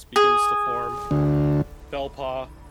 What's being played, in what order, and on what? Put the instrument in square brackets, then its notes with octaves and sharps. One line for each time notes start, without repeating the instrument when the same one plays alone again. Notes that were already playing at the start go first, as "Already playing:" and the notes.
[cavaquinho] G#4
[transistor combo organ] D2